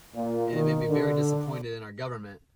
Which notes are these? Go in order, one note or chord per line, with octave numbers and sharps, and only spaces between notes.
A#2
D#3
D3